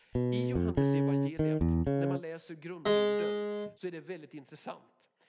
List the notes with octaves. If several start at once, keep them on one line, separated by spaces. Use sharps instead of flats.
B2
F2
C#3
D#3
E2
C#3
G#3